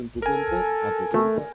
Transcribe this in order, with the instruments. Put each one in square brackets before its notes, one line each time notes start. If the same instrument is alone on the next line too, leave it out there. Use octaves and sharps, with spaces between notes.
[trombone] A4 [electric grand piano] A#4 G#5
[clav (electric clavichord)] A3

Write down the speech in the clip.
en tu cuenta a tu cuenta